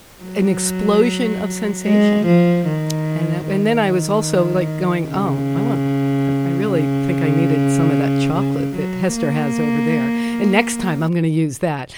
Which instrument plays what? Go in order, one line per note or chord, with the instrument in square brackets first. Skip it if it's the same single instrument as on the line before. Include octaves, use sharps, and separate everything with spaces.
[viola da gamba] F#3
G#3
F3
D#3
D#3
C#3
C#3
C#3
F#3
A#3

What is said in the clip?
an explosion of sensation. And that, and then I was also like going, oh, I want, I- really think I needed some of that chocolate that Hester has over there. And next time I'm going to use that.